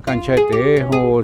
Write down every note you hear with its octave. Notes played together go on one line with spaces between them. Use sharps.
F4
G#4
G4
C#4
G#4